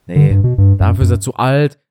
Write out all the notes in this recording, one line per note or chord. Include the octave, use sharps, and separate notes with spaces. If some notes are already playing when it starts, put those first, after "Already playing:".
D3
G2
B2
G2
F#2
F#2